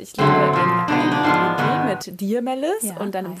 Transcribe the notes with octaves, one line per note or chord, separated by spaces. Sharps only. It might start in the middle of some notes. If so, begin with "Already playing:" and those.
F#2 D3 F#3 A3 C4
A#2 F3 A#3
B2 G#3 B3 D4
D#4
D4
G#2 F3 G#3 B3
G#2 D#3 G#3 B3